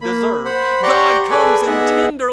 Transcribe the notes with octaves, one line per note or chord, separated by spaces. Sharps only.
A#3 B5
C5 F#5 B5
G4 D5 F#5 A#5 C6 C#6
G#4 A4 B4 D5 G#5
B3 D#4 G#4 E5 F#5